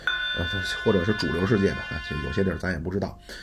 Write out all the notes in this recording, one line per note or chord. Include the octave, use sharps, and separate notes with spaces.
F4 F#6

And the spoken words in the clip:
呃，他或者是主流世界吧，啊，其实有些地儿咱也不知道，